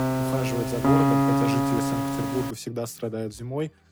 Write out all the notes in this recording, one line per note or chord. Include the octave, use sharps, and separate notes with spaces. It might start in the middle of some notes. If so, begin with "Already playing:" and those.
Already playing: C3
C#3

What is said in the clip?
ухаживать за городом, хотя жители Санкт-Петербурга всегда страдают зимой,